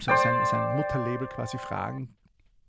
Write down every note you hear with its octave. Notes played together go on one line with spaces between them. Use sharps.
C5 D5 G5